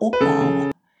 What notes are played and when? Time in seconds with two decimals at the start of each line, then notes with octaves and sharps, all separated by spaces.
0.13 B4
0.20 C#3 A4
0.41 C#3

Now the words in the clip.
opbouwen.